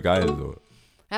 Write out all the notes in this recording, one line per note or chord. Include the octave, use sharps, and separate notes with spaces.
G#4
A3
F#4